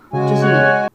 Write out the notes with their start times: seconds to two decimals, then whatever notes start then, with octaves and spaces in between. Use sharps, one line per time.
0.13 C#3 G#3 F#4 G#5
0.42 C#5 F#5